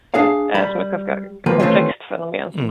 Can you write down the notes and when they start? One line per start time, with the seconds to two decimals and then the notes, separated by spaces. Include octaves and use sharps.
0.14 D4 G#4 F5
0.54 G3 B5
1.46 D#3 F3 A#3 B4
1.59 D#3 E3 A3 C4 C#4 F4